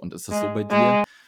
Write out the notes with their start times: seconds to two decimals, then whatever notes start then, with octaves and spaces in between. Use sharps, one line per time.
0.31 G#3
0.71 G#3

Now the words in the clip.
Und ist das so bei dir,